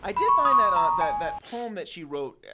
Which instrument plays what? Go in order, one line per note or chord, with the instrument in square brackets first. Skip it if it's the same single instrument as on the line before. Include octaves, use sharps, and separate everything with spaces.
[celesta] B5
C#6
D#6
C#6
A#5
G#5